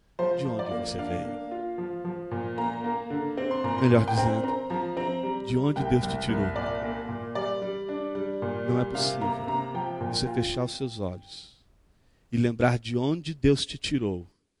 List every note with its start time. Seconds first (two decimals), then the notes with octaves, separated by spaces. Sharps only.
0.19 F3 C5
0.45 F3
0.59 D5
0.71 A#3
0.98 D4 F5
1.25 A#3
1.51 F4
1.78 F3
2.05 F3
2.31 A#2
2.58 A#3 A#5
2.84 A#3
3.10 D3
3.37 C4
3.51 C6
3.64 A#2 A#5
3.78 C6
3.90 A#2
4.08 G5
4.17 C4 A#5
4.44 C4 A#5
4.70 F3 A#5
4.97 C4 A#5
5.23 G3
5.50 G3
5.76 C2 G5
6.03 C2
6.29 C2
6.56 A#2 D5
6.83 A#3
7.09 A#2
7.35 G3 D5
7.62 G3
7.89 D4
8.15 G3
8.42 A#2
8.68 G3
8.94 C3 F5
9.21 A#3 A#5
9.47 C3 A#5
9.74 F3 G5
10.01 A#2
10.27 F4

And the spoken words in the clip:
de onde você veio? Melhor dizendo, de onde Deus te tirou. Não é possível você fechar os seus olhos e lembrar de onde Deus te tirou